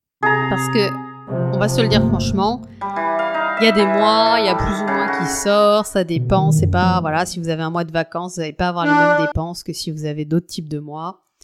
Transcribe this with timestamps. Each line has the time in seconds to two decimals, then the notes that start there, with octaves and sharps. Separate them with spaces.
0.23 C3 G#4 A#5
1.29 C3 F3
1.92 G1 A3 A#3
2.81 G3
2.96 E3
3.19 F5
3.34 D#4
3.57 E5
3.78 E3
3.98 A2
4.26 A4
4.47 G3
4.59 D#3
4.88 C#3
5.08 F#4
6.16 B2
6.37 D#3
6.59 F#2
6.82 F3
8.83 D4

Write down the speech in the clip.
Parce que, on va se le dire franchement, il y a des mois, il y a plus ou moins qui sort, ça dépend, c'est pas, voilà, si vous avez un mois de vacances, vous n'allez pas avoir les mêmes dépenses que si vous avez d'autres types de mois.